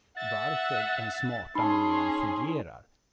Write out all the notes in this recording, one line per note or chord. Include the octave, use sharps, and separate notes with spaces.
E5 F#5 A6
C#4 D#4 G#4 A5 B5 C6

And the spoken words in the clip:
varför den smarta miljön fungerar.